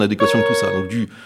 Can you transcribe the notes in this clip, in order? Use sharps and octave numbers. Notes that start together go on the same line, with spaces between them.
A#4 C#5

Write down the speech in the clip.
adéquation avec tout ça. Donc du,